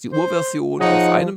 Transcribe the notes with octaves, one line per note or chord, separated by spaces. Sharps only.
C5
F3 D#4 G#4 C#5 D#5 F#5